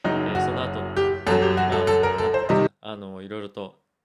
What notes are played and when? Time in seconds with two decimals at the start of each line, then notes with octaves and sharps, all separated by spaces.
0.04 F#1 F#2 F#3 D#4
0.35 F#4
0.96 G4
1.27 F#2 A4
1.31 F#3
1.42 G4
1.57 F#4
1.72 A4
1.87 A4
2.03 A#4
2.18 A4
2.34 C5
2.49 C3 D#3 G3 D#5